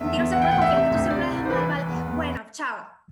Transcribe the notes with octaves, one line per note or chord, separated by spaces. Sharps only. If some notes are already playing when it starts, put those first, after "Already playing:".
Already playing: E2 D3 E5
E2
E3 F#5
G5
D2 F#5
E5
C3
D2
C3 D5
C2
C5
E3 B4
E3
E2
E2